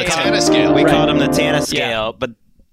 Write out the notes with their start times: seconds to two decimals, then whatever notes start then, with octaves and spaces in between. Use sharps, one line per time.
0.24 D#2 D4 F4
0.47 D#4 G4
0.58 D3
0.69 D4 F4
0.91 D#2 D4
1.14 C4
1.25 D3
1.36 D4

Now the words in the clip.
The called- Tana scale. We Right. called him the Tana scale, but